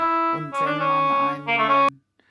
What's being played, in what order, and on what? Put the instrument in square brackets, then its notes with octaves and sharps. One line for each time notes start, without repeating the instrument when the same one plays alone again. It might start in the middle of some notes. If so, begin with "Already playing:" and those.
Already playing: [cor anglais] E4
C#4
D4
C#4
A#3
A3
C#4